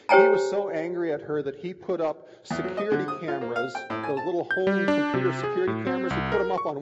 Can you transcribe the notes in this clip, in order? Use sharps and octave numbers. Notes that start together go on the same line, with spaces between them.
G4 C5 C#5 G5 G#5 A#5
E2
F#3
D#5
D3
D#6
F4
A#3
F5
G5
A2
G#5
A5
G6
G3
D4
C3
G#4
A2
C4
C2
A#4
C#6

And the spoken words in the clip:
He was so angry at her that he put up security cameras those little home computer security cameras, he put them up on